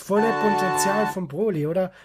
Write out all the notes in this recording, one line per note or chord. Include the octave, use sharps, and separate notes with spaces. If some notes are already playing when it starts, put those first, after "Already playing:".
D3 F#4 A5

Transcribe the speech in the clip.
volle Potenzial von Broly, oder?